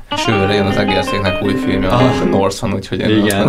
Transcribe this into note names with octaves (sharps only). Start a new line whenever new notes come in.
D4
D#4
F4
D3 G4
G#3
C4
D3 G#4
D3 C5
D3 D#5
C4
D3
D3
C4 G#4
G#3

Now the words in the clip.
És jövőre jön az Egerszéknek új filmje, ah, a Northman, úgyhogy én igen.